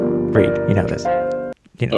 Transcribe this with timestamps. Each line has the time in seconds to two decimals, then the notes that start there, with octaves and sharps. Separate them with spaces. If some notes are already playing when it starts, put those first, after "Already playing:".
Already playing: G1 G2 F3 A#3 A#4 D5
0.35 A#4 D5
1.05 C5 F5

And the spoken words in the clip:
Reed, you know this. You know.